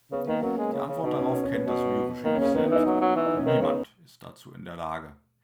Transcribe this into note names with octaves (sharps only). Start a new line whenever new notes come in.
C#3 B3
D#3 A#3
F#3 C#4
G#3
C#3
C#3
B2 D#4
C#4
C#4
C#4
B3
B2
D#3 A#3
C#4
C#3
C#4
D#3 B3
D#4
E3
D#4
F#3
F#3
E3
D#4
C#4
D#3 B3
C#3